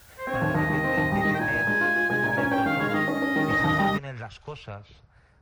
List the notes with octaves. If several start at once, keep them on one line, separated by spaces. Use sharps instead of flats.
C5
C4 C#5
D#2
D#2 D#5
D#3
C4
D#2
G3
D#3
G5
A#2 G#5
A#2
G#3
F4
F4
G#3
A#2
C#4
C#4 G5
D#3 F5
G#3 C#5
F5
D#3 D#5
C#4
C#4
D#3
C#4
D#2
G3